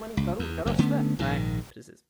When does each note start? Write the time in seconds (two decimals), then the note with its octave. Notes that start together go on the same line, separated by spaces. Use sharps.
0.17 C#2
0.39 E2
0.66 F#1 D2
0.78 D3 A3 B3 C#4
1.19 A#1 G#2 D#3